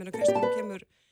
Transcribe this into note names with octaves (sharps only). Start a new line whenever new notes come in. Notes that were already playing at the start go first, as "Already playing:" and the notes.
A4
D5
G4
A5
B4